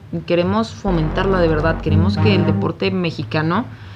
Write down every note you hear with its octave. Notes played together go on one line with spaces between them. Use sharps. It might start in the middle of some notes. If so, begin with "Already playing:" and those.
F#1
F#2 G#3
G#2 D#3 G3